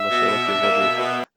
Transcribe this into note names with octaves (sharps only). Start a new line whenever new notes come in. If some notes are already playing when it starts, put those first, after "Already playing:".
Already playing: E5
B2
B2
D4
A#3
B2
B2